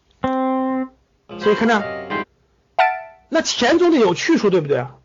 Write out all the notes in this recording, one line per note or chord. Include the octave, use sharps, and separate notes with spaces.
C4
C#2 F3
C#4 F#4 C5 B5 C6
F5
F#2 C3 D#5 F5
F2 G#2 E3 G3 G4 G5 C6
E5 F#5 A5 F6 A6 D7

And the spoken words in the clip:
所以看这。那钱总得有去处，对不对啊？